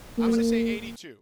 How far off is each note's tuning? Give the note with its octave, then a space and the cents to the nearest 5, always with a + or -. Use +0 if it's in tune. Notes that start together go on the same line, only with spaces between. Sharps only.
A#3 -20